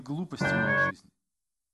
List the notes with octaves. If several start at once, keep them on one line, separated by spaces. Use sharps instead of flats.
F#1 D4 G6
C#5